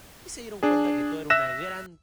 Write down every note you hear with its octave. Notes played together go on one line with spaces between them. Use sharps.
D4 G#4
E5 E6 F#6 A#6 E7